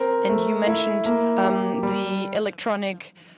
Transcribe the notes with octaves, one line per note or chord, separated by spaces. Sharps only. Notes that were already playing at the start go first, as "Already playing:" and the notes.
Already playing: C4 A#4
A3
E4
A#3
G4
G3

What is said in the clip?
And you mentioned um, the electronic